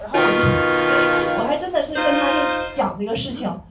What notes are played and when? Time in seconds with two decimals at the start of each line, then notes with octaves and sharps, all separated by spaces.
0.15 B2 D#3 F4
1.96 D#4 F4 C5